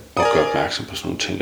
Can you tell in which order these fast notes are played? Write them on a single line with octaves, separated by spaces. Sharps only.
D#6 D5 G#5 A#4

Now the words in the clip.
og gøre opmærksom på sådan nogle ting.